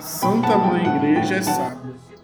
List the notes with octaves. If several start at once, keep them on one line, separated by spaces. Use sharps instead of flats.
B2 G5 B5
F#5 A5
G3
G5
A2 F#5
A2 G5
F#3 F#5 A5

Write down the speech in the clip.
Santa Mãe Igreja é sábia.